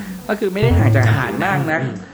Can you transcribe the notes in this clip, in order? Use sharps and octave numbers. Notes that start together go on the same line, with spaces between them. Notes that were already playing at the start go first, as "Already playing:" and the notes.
C3
F2
A2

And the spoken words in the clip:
ก็คือไม่ได้ห่างจากหาดมากนัก